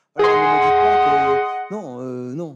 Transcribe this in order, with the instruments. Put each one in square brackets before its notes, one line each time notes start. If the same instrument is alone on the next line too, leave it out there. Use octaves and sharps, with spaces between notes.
[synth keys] G#4 C6 [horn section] D#5 F#5